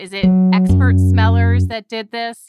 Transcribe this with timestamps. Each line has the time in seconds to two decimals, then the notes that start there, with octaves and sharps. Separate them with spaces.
0.23 F#3
0.69 F#2